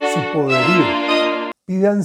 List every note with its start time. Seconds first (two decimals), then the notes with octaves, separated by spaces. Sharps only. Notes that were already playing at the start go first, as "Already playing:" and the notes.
Already playing: D4 F#4 A4
0.50 A#3 D4 F4 E5 E6
1.08 D#5 D#6